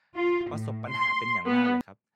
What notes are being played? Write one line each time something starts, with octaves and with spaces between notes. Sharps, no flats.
F4
A2
C6
B3